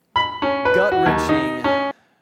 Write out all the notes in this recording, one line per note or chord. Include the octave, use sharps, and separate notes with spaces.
B5
C#4
B4
F#4
D#2
D#4
C#4